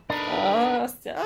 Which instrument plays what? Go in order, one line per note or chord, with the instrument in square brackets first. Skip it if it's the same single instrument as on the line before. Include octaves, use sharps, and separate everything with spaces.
[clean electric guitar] D4 D#4 [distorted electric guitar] A#4 B4